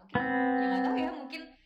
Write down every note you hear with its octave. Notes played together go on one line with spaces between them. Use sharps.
B3 C4